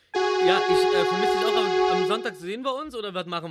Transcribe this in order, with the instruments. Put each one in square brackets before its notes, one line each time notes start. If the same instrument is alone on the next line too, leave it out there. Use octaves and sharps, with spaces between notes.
[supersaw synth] F#4 G#4 G#5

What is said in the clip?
Ja, ich äh, vermisse dich auch, aber am Sonntag sehen wir uns oder was machen